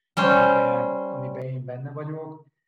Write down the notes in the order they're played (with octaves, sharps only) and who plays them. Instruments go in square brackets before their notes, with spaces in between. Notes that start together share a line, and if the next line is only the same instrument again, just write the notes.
[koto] G3 C#4 C5